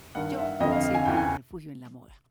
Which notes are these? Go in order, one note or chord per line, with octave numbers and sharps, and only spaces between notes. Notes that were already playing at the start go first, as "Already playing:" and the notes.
G2 D#3 F#5
E5
F2 D3 D#5
F5
F5
G#5
E2 C#3 E3 G5
G#5